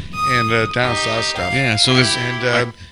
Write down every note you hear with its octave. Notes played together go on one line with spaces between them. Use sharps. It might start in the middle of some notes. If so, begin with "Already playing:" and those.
D#6
D#4 G4
F5
E4 G4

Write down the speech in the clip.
and uh, down south stuff. Yeah. So there's. And um,